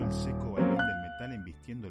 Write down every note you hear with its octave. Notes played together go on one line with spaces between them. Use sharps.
D#1
F#3 A#3 C4 C#4
F5 F#6